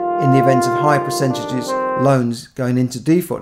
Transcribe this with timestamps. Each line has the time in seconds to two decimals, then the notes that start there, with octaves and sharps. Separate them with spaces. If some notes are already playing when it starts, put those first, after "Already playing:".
Already playing: F2 D#3 G3 F4
1.31 D4
1.66 C4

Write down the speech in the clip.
in the event of high percentages loans going into default.